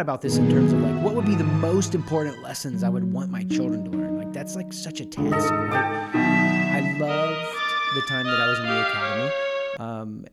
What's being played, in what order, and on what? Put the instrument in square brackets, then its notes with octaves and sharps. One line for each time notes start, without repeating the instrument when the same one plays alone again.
[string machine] F#2 A#2 D#3 B3 D#4 G#4
F#4 E5
G#2 E3 A5 D#6
B5 G6
[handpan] F#3
D#4
D#4
[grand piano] C#2 D3 D#3
[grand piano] G#2 [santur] A4 D#5
[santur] G5 A5 D6
[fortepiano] B2 D#3 [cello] F#3 E5
[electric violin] A#4 D#5
D6 A6
A6
D#5 F6
G4 F5
C#5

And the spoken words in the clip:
about this in terms of like what would be the most important lessons I would want my children to learn. Like that's like such a test, right? I loved the time that I was in the academy. Um,